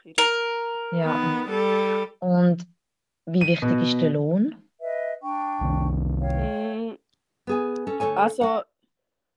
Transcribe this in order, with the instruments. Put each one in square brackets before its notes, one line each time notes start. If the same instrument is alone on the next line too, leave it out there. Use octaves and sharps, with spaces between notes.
[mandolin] A#4
[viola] D#3 B3
G3 A4
[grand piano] D#7
B2
[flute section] B4 D#5 E5
D4 G5 C#6
[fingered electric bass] C2 C3 D#3
[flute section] C#5 F5 G5
[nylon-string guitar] B3 G#4 G#5
C#4 A4
D2 F3 A4 C#5 G#5
A#3 F#5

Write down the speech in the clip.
redet. ja. Und wie wichtig ist der Lohn? Mm, Also,